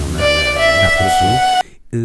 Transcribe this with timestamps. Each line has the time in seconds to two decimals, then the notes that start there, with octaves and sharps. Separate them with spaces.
0.19 D5
0.59 E5
1.00 F#5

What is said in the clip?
não, na, na, na África do Sul. Sul eh,